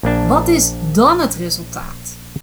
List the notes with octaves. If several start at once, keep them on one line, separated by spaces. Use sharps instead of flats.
A#1 A#3 D4 A5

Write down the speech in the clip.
Wat is dan het resultaat?